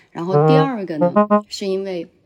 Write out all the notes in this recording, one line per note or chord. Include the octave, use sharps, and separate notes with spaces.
D3
D#3
F3
G#3
G#3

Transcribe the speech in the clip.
然后第二个呢，是因为。